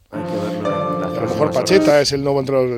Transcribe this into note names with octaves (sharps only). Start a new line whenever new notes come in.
G2 F3
G2 D3 F3 D5
A2 F3
D#3 G3 D#4